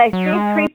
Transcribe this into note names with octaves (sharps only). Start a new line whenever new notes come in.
F#3
G#3